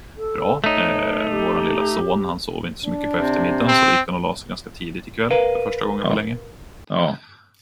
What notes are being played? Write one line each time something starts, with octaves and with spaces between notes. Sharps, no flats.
A4
A3 D#4 C#5
G4
D4
C3
C4
A#4 B4 F5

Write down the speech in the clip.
bra. Eh, våran lilla son, han sov inte så mycket på eftermiddagen så då gick han och la sig ganska tidigt ikväll för första gången Ja. på länge. Ja,